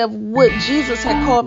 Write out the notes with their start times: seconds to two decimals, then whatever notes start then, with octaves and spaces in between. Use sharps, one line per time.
0.36 E3 A6 C#7
0.49 A#1 A2 D6
0.68 A3
1.07 G#1 D2 D4 A#5